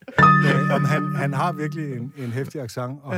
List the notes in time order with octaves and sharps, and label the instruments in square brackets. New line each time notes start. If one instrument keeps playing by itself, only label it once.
[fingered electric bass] D3 F#3 [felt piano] D#6 A6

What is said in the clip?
øh, om han, han har virkelig en, en hæftig accent, og Ja.